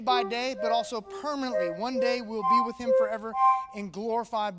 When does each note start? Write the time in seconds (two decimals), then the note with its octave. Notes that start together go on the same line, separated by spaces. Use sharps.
0.08 G4
0.54 C5 D#5
1.01 G4
1.47 C5 D#5
1.94 C5
2.40 G5 C6
2.86 C5
3.33 G5 C6